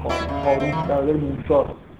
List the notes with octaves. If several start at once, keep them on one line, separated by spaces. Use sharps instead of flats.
E4 F#4 D5
C#3
C3
C4
D#3
F2